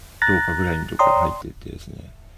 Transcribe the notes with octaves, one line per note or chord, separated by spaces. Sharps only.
A#5 F#6 A6 A#6
C#5 D5 G5 A#5 C6 D#6